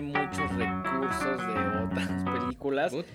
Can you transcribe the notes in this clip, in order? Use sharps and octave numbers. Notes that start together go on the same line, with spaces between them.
F#3 G4
F#2
F#4
F#2
F#4
F#3
F#3 E4
F#3
E4
F#3 D4
F#3
F#2 C4
F#2
F#2
F#2
F#3 B3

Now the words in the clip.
muchos recursos de otras películas.